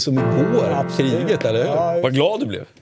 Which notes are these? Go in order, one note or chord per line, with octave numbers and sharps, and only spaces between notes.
C2 F3 G3 A3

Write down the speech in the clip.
som igår, Absolut. kriget, eller hur? Ja, Vad glad du blev.